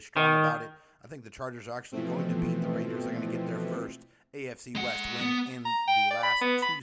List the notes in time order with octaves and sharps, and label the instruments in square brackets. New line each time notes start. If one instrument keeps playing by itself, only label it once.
[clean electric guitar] D#3
[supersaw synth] B2 E3 F3 A3 C4
[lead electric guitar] G#3 F#5
B3
[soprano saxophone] A#5
G5
D5
B5
B3
B5